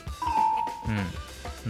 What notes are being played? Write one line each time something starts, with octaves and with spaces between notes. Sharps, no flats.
B5
A#5
A5
G#5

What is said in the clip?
うん。